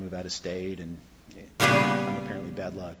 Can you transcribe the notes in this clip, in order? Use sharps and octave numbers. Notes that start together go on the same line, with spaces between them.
A#2 C#3 G3 B3 G4 G#4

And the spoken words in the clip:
move out of state, and I'm apparently bad luck,